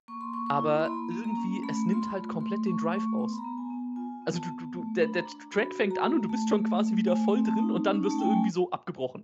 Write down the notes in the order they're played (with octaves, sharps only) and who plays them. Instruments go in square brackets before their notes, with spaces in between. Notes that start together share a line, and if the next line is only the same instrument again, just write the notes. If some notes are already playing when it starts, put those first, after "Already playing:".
[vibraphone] A#3 C#6
C6
A#3 C#6
C#6
E4
C6
A#3 B5
A#3
A#5
C#4
A3 B5
F4 C6
B5
A3
A3 C6
A3 C#6
A3 C#6
B3 C6
B5
A#5
B3
G#5
B3
F4 G#5
B3
A5
B3
A3 A5
D4 B5
A#5
D4
F#4 B5
F#4
A#5
A3
A3 A5
A3
A3
A3 G#5
C4
A5
D#4
C#4
A5
A3
G5
G#5
A3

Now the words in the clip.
Aber irgendwie, es nimmt halt komplett den Drive raus. Also du, du, du, der, der Track fängt an und du bist schon quasi wieder voll drin und dann wirst du irgendwie so abgebrochen.